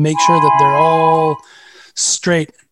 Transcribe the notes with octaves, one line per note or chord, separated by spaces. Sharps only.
E4 G#5 B5 C6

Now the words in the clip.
make sure that they're all straight.